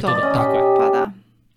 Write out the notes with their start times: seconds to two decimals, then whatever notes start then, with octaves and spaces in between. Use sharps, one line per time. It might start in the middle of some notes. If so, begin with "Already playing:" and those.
0.08 D5
0.15 D#5
0.23 C#4
0.30 D#4
0.38 G4